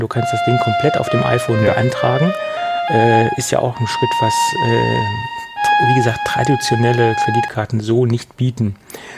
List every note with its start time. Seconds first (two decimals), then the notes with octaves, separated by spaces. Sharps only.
0.16 F5
1.07 D#5
1.52 C5
1.98 D5
2.28 D#5
2.57 F5
2.88 G#5
3.78 A#5
5.59 G#5
6.04 G#5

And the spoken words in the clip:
Du kannst das Ding komplett auf dem iPhone ja. beantragen. Äh, ist ja auch ein Schritt, was, äh, wie gesagt, traditionelle Kreditkarten so nicht bieten.